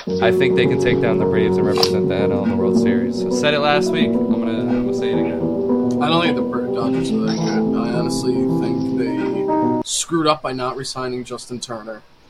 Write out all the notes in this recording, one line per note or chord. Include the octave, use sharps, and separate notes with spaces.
F#2
F#3
F#3
F#2
C#3
F#3
C#3
F#3
F#2
F#3
F#3
C#3
F#2
F#3
C#3
F#2
B3
A#2
F#3
A#2
B3
B3
F#3
B3
B3
E4
F#3
E4
A#2
B3
A#2
E4
B2
B3
G3
G3
E2
G3
E2
G3
B3
B2
B3
E2
B3
B3
B3
G3
C3
E3
A3
E3
E3
A3
C3
C3
E3
C3
C3
C3
E3
C3
C3
C3
D#4
G3
G3
D#4
B2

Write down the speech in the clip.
I think they can take down the Braves and represent the NL in the World Series. So said it last week. Hmm. I'm gonna I'm gonna say it again. I don't think the Dodgers are that good. I honestly think they screwed up by not resigning Justin Turner.